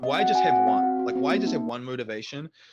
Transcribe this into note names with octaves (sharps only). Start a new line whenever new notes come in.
C4 D#5
F#4 F#5
F#4 G#5
C4 F#5
C4 F5
F#4
F#4
C4
A#3
D#4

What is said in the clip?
Why just have one? Like why just have one motivation